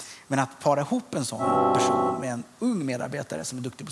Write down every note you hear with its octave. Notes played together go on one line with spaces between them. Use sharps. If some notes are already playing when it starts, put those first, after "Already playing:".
G2 B2 C4 C#4 E5